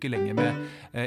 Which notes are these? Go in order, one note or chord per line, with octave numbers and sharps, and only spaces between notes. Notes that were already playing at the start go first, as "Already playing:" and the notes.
G4
D3 B4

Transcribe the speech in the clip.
ikke lenger med EU.